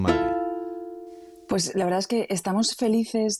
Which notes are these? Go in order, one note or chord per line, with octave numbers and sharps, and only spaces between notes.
E4 F4 A4 E5